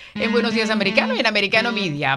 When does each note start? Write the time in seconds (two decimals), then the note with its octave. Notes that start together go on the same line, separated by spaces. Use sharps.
0.16 G#3
0.51 A3
0.85 A3
1.55 G3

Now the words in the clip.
en Buenos Días Americano y en Americano Media.